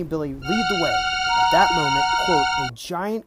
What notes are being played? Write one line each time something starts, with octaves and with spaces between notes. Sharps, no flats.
F#5 F6
A#5